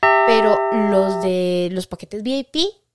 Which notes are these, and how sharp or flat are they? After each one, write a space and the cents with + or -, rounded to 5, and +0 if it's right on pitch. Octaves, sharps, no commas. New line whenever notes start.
G4 +10 E5 +0 A#5 -45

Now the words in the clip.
pero los de los paquetes VIP,